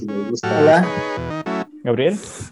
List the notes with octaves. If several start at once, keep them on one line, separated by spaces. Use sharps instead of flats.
C#4
A2 F#3 F#4 G4 A4 F6
D#4 G#4 B4 C#5
E2 B2
D#3 D#4
F#3 A3 C#4 E4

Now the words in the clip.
si le gusta. Hola. Gabriel,